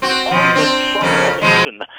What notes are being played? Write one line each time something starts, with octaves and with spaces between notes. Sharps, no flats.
C4 F#4
B2 F3
C4 D4
F2 C#3 A#3
B2 F3 G#3